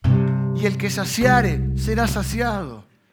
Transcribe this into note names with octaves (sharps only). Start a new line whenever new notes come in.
G2 C3
C2 G#3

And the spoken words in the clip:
y el que saciare será saciado.